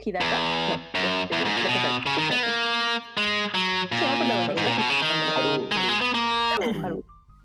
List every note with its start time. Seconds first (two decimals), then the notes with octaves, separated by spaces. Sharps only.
0.21 E2
0.95 F#2
1.32 E2
1.45 G#2
1.57 A#2
1.69 B2
2.06 C#3
2.18 D#3
2.31 B3
2.43 A#3
3.17 G#3
3.54 F#3
3.92 A#2
4.57 G#2
4.66 A#2
4.78 B2
4.90 C#3
5.02 D#3
5.72 G#3
5.77 F#3
5.88 G#3
6.01 B3
6.14 A#3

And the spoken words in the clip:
Hidaka. No, este. Hidaka es la chica, ¿no? ¿Cómo se llama el protagonista? Haru. Haru. Haru. Haru, Haru.